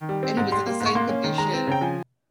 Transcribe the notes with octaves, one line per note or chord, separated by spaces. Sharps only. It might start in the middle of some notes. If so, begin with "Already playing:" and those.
Already playing: D#3
G3
C4
G#2
G3 C6
A#3
G#2
C#6
A#3 C6
C#4
D#3
G#3 A#5
C4
C#3 G5
F3 G#5